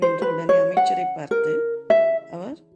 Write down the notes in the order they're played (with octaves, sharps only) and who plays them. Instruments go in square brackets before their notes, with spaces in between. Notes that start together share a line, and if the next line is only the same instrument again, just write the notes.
[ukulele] C5
B4
C#5
F#5
A#4
E5